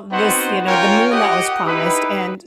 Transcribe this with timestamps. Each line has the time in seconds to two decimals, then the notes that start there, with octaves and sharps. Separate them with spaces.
0.11 B3 C4 D#4 F#4 C5 F#5
0.66 C#4 F4 A#4 C#5 G5
1.11 G4 D#5 F#5
1.65 D#4 E4 G4 B4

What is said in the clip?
this, you know, the moon that was promised. And